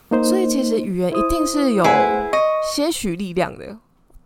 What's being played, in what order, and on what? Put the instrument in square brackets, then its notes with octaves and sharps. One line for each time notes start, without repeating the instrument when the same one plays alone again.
[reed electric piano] A#3 D#4 C5
E4 C5 D#6
[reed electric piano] A3 C5 F#5 [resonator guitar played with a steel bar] E4 G#4 B4
[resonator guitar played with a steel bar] D#5 [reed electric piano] C#6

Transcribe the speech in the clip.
所以其实语言一定是有些许力量的，